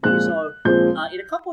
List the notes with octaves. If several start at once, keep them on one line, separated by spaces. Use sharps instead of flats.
A#2 F3 G#3 C4 F#6
A#2 F3 G#3 C4 G6